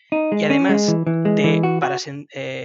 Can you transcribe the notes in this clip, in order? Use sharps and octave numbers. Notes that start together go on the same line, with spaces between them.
D#4
G#3
C#4
G#3
E3
E3
G#3
E3
F#4
F#4